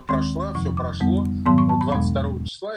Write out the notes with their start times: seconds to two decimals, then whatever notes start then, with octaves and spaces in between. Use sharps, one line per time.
0.09 D#2 D#3 G#3 C4 C6
0.55 F2 C3 F3 C#6
0.77 D6
1.00 F2 D3 G3 B3
1.46 G#2 D#3 F#3 B3 C6
1.58 C#6
1.69 A5
1.81 B5
1.92 E2 B2 G#3 B5